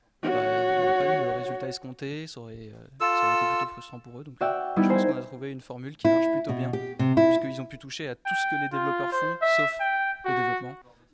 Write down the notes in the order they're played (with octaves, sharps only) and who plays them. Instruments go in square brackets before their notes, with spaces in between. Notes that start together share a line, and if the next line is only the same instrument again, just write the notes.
[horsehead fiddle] F#4 C#5
[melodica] F4 A4 E6
[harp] F#4 D5 E5 G5
G3 B3 D#4 E4
A#4 C5 G#5
[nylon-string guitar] E4
B2
G4
C3
E4
[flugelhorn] G5
F4
C5
E5
G5
F#4